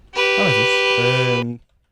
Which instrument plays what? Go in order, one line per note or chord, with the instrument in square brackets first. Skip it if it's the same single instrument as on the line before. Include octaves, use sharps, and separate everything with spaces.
[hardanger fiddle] G4 B4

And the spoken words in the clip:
Ale cóż, e,